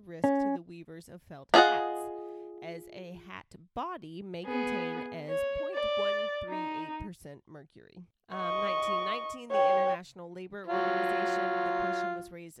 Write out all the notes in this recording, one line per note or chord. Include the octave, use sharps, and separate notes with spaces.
C#4
B3 F4 G#4 D#5 F#5
B3 G#4
C#5
D5
D#4
D#5 C#6
C#5 G5
F#3 F4